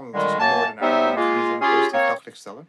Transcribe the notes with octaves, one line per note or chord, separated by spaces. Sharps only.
A#2 D3 D#3 G3 G#3
F#2 F#3 A#3 G#5 A5
F#3 G3 B3 D#4 C5 E5
G#3 A#3 F4
C#4 F4 G4 G#4
A#3 C4 C#5